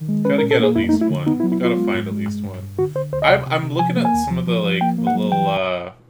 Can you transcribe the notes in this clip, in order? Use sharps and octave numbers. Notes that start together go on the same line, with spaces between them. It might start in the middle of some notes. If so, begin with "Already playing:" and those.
Already playing: D#3
G#3
C#4 B4
A#4
A#2
A4
A#3 G#4
F2 E4
D#4
A3
E4
D3
B3 D#4
E4
F#3
E4
B3 F4
G#3
G#2
G#3
G2
G2
G2
D3 F#4
D3 C5
D2 C5
D#5
C3 D5
C3
C3
F3 G#5
A#3
G#5
D#2
F3
F3
F3
A#3 G5
A#3
F#5
F#3
E3 G5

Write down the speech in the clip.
Gotta get at least one. You gotta find at least one. I'm I'm looking at some of the like the little uh